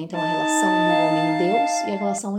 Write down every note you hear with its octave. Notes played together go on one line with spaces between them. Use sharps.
D#4 A5
F5